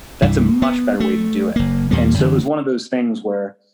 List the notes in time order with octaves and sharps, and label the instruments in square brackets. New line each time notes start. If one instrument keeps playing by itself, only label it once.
[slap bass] C2 G2 E3
B3
A3
F#1 A#3
D#2 A#2 G3 A#3
F#2 D3 E3